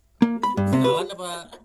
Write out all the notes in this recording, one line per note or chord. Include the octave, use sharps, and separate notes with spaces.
A#3
B5
G2
C3
B4